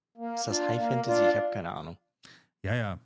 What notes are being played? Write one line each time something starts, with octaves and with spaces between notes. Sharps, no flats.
A#3
D4 F4
A#3
D4 F4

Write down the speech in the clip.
ist das High Fantasy? Ich habe keine Ahnung. ja, ja.